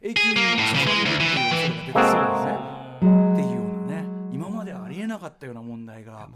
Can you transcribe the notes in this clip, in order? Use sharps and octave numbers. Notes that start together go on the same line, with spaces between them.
G#4
A#3
A2
C#3
G#3
D2
E3
G5
E3
G#3 A#3 C4 F#4 G#4 A4
F#3 G#3